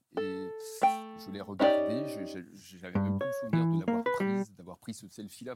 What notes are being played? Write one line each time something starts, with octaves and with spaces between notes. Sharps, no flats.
A4
A3 G5
C#4 D#4 F4 G4 D5
G2
C#5
E3
A#3
B4
G3